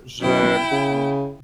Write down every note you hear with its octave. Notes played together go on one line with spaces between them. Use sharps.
F#2 E4 G5
C#3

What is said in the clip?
że y,